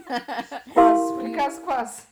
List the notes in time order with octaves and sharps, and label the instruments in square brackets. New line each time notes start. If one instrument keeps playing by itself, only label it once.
[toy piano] E4 G4 A#4 F5 C6